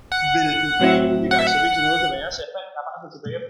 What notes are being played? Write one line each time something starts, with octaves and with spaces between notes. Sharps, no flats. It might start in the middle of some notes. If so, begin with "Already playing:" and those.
F#5
A2 F#3 C4 E4
F#5
E5
F#5